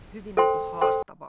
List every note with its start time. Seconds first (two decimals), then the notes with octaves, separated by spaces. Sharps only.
0.37 A4 C5 G5 C6
0.81 A4 C5 G5 C6